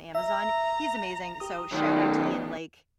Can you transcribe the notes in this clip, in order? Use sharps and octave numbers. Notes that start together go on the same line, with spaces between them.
E5 A#5
G4 D#6
B1 D#3
B3